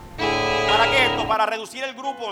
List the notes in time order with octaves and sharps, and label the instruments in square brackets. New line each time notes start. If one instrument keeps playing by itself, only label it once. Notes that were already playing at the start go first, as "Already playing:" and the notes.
[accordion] A2 D3 [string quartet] E4 G#4
[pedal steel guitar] A#4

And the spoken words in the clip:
¿Para qué esto? ¿Para reducir el grupo?